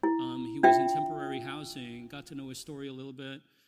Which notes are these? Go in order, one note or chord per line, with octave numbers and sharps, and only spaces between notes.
E4
D4 F4 E5 G5